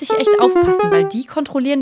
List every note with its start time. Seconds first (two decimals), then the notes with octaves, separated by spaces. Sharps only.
0.10 A4
0.27 G#4
0.42 F#4
0.55 F4
0.67 F#4
0.79 G#4
0.92 G4